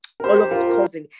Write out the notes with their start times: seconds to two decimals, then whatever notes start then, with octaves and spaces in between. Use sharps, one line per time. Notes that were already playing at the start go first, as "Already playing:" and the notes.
0.20 A#4
0.24 G4 C5
0.51 F4 A#4
0.70 A#4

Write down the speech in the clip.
all of his cousin.